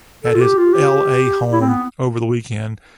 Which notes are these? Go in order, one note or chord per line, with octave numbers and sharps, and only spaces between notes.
A4
F4
G4
F4
G4
E4
C4
B3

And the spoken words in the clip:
at his LA home over the weekend.